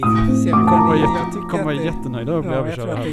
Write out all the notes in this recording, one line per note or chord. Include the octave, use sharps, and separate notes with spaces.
A2 D#6
C4
A3 D6
A5
F3 A#5
F3 A#5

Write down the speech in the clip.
EU. Så jag Vi kommer vara, det- jätte, jag tycker kommer vara att det- jättenöjda över att bli Ja, jag tror att här.